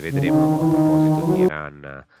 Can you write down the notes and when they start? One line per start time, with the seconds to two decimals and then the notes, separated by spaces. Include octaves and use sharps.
0.09 C#3
0.24 D#3
0.49 D#3
0.58 E3
0.68 D#3
1.19 E3
1.27 F#3